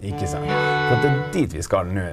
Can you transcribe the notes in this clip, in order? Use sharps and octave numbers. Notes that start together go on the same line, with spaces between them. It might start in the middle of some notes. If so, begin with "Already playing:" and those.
D3
F#4 A4 B4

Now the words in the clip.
Ikke sant? Ja. For det er dit vi skal nå.